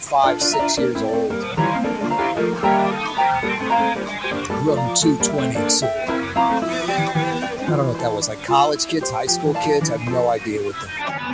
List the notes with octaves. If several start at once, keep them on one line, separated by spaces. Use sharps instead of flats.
D4 F4 A4
D4 F4
E5 A#5
D4 F4
A#3 D4 A#4
C4 E4
D5 G5
A3 C4
G3 A#3 A#4
E3 G3 F5 A#5
C4
A#3 D4 A4
D4 F4
C5 F5 A#5
E4 G4
F3 A3 A#4
G3 A#3 E5 G5 A#5
A4
C5 G5 A#5
G3 A#3 A4
A3 C4
C5 F5 A#5
A3 C4
G3 A#3 D4
G4 C5
A#3 D4
G3 A#3 A4
F3 A3
D5 F5 A#5
F3
F3 A3 A4
G3 A#3
E5 G5
A3 C4
A#3 D4 A4
E5 G5
C4 E4 A#4
C4 E4 F5 A#5
A3 C4
F3 E4
F3
G4 D5
E3
E3 G4
D5 G5
E3 F4
A4 C5
D4
F4 A4
E4
G4 C5
F3 G4
E3
D5 F5 A5
F3
E3 D4
F3 A4 C5